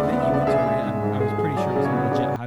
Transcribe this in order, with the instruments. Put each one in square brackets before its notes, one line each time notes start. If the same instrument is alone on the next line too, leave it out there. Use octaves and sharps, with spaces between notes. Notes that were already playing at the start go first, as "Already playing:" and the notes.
Already playing: [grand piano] D2 C#3 G#3 B3 [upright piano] D5
[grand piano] B3
[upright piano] E5
[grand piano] C#3 [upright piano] D5
[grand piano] G#4 [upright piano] E5
[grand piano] G#3
G#2
G#2
G#4
G#4
[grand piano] F#3 [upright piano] D5
[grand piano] C#3
[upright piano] C#5
[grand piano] B3
[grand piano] C#3 [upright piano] D5